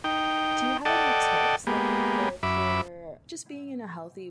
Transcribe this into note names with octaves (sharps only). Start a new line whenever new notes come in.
D#4 G5
A4 D5 D#5 F#5 G5 A5
G#3 A#3 B3 G4
F#2 E5 B5 D6